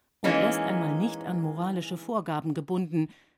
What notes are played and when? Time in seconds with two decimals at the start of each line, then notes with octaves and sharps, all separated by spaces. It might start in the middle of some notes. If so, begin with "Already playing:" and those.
0.24 E3 G#3 A#3 C#4 D#4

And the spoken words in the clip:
und erst einmal nicht an moralische Vorgaben gebunden,